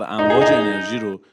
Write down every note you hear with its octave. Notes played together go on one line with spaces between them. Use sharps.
D#4
G#4
D#4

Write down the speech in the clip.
امواج انرژی رو